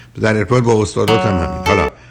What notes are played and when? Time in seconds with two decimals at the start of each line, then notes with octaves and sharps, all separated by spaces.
1.08 F#3
1.66 A4